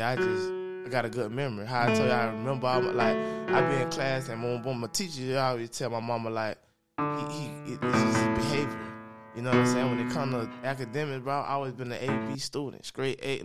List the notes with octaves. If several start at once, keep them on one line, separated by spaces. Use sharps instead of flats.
F#3
A3
F#3
A3
F#3
E3
D3
B2
A2
A2
B2
A2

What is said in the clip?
I just, I got a good memory. How I mm-hmm. tell you, I remember, all my, like, I be in class and when, when my teacher, I always tell my mama, like, he, he, it, it's just his behavior. You know what I'm saying? When it come to academics, bro, I always been an AB student, straight A, you